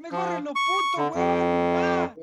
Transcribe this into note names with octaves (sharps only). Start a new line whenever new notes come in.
F3
C#6
D3
F2